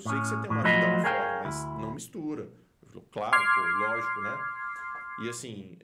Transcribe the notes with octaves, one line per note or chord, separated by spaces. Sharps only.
A2 C#4
A2
F3 F#3 A3 F4 D#5 B5
G#4 A#4 C#5 F5 G5
D2 E4
C6 D6 F6 G#6 C7